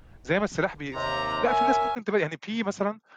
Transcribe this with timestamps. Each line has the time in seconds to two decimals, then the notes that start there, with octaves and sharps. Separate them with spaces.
0.94 D#2 C3 A#5
1.46 A#4 C#5 E5 G#5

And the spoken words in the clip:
زي ما السلاح بيأذي. لأ في ناس ممكن تبقى يعني في مثلا